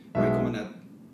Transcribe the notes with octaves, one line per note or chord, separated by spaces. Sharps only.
B1 B2 G#3 E5